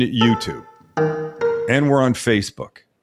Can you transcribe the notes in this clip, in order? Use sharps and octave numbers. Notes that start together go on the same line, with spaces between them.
A4
D#3
A#4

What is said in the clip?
YouTube, and we're on Facebook,